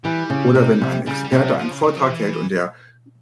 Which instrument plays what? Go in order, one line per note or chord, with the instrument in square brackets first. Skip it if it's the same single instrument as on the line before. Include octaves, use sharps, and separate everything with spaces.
[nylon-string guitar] E3 [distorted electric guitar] G3
[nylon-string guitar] C#3
C3
C3
[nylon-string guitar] C#3 [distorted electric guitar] G3
[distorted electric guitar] G3
[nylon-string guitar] C3
[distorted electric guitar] F3
F3
C#3
C#3
F3
E3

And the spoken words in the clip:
Oder wenn ein Experte einen Vortrag hält und der